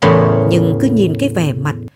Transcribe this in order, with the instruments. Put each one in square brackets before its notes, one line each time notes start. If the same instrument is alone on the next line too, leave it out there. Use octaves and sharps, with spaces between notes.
[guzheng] E2 A2 C#3 A#4 B5 C6